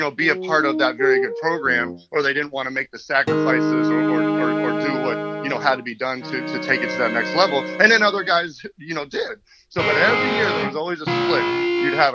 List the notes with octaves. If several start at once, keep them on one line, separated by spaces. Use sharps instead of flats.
F#3
D#4
G4
A#4
F2
D#3 G#3
D#3 F#3 D#4 C#5
D#3 C5
G#3 C4
F4 B5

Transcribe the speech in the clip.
know, be a part of that very good program or they didn't want to make the sacrifices or, or, or, or do what, you know, had to be done to, to take it to that next level. And then other guys, you know, did. So, but every year there was always a split you'd have